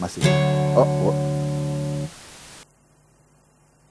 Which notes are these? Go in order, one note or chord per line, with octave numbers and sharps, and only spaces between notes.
D2 D3 F#3 C#5